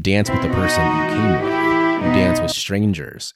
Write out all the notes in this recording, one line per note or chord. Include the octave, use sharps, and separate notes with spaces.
B2 C4 E4
D#4 F#4
A2 E3
D#4 F#4
A2 E3 E4 G4
B2 B3 D#4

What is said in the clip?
dance with the person that you came with. You dance with strangers,